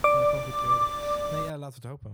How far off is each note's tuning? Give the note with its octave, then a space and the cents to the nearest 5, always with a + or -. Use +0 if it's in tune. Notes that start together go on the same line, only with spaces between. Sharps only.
D5 +0 D6 +5